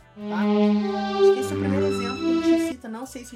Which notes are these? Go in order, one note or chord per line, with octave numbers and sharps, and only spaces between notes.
G#3
G4
G2
E6
E4